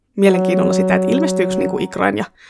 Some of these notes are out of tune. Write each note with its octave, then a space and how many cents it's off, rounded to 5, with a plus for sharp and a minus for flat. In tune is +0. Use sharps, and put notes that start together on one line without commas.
F#3 +10